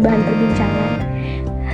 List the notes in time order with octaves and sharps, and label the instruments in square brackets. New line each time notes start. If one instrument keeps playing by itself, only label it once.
[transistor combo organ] D#3 F3 A#3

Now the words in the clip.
bahan perbincangan.